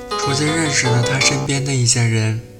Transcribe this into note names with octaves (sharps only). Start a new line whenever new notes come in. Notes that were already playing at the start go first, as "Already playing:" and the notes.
Already playing: B3
G#3 G#4
G#4
F4
B3 F4
F4
C2 A4
B4
C2 D5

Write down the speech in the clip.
逐渐认识的他身边的一些人